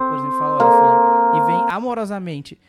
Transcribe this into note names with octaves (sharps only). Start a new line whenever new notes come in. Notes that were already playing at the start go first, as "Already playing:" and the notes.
Already playing: C4
A#3